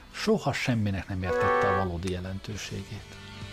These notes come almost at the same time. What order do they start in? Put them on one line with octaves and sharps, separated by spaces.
F#4 B3 C#5 A4 G4